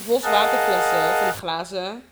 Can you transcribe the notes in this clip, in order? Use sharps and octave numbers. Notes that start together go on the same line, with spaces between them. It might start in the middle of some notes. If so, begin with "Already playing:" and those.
G#4 A#4 D#5 F5 F#5 A5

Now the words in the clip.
Vos waterflessen, van die glazen